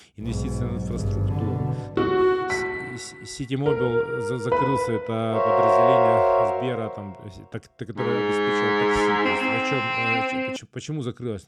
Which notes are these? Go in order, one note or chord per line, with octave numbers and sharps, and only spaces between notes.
B1 G#2
G#1 G2
B2 D3
F#4
B6
A#4
B4
F#4 A#4 C5 C#5 E5 F5
G#2
C4